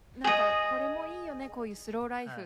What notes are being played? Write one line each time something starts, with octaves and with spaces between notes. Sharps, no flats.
G#4 D#5